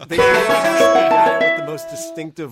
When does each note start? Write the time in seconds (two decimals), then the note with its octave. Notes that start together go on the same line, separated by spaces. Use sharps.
0.18 F#3 B4
0.34 A3
0.49 C#4 C#5
0.64 E4
0.80 C#5
0.95 F#5
1.11 A5
1.26 C#5
1.41 E5